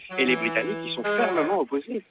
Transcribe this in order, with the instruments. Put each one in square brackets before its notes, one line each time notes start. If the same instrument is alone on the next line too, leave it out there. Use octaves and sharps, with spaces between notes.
[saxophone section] F#3
E3
G#3
F#3
D#3